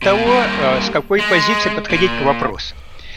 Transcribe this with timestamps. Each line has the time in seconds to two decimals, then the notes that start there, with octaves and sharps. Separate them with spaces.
0.02 B2
0.26 G3 A#3
1.19 G#3
1.90 A#2